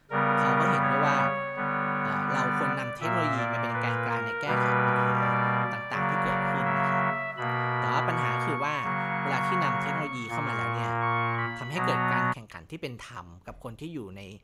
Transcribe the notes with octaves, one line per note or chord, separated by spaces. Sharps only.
C#3 G3 B3 A#4
C#5
D3 G3 B3
D5
A#2 A#3 E5
D5
B4
A#4
B2 G3 A#3 B4
D5
C#3 F#3 A#3
E5
B2 A#3 B5
C#6
C#3 F#3 A#3
A#2 A#3
C#6
B5
B2 F#3 B3 A#5